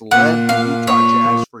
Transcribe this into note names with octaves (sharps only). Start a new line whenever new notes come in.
A#2 F#5
A#2 F5
A#2 C#5
A#2